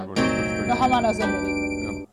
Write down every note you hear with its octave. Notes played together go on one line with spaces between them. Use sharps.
F1 C2 A#2 F#3 A3 C4 D#4 D7
D4 G4 B4